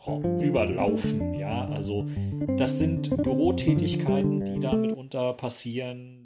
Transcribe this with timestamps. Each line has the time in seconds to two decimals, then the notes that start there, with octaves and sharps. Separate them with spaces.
0.08 D3
0.24 G2 F3
0.40 D3
0.57 F2
0.72 C3
0.80 C4
0.88 G2 A3
1.04 D3 A3
1.20 F2 D4
1.36 D3
1.52 G2
1.68 D3
1.84 G2
2.00 D3
2.16 G2
2.32 D3
2.41 D4
2.48 G2 C4
2.64 D3
2.80 F2
2.96 D3
3.12 F2 C4
3.19 D4
3.26 D3 C4
3.44 F2
3.60 C3
3.68 D3
3.75 G2 F3
3.92 D3
4.07 G2 G3
4.24 D3
4.41 G2
4.56 D3
4.72 A3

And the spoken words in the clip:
überlaufen. Ja, also das sind Bürotätigkeiten, die da mitunter passieren.